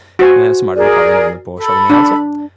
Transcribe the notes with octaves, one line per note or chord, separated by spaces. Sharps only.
F#4 C5 G#5
G#4 A#4 D5
A4 B5
D4